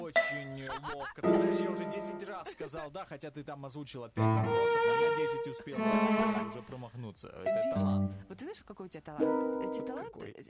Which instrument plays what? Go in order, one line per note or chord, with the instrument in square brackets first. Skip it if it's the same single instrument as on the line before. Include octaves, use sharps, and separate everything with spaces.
[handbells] E5 B6
[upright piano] F3 G3 G#3 E4 A4 D#5
[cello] A2
A#4
G#3 A3
[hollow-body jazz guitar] E5
G2
[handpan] C4 D#4 A#4 B4